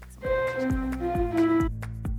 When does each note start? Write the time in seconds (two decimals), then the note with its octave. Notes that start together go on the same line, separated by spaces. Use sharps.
0.23 C5
0.59 C4
1.01 F4
1.32 E4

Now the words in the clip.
Liksom.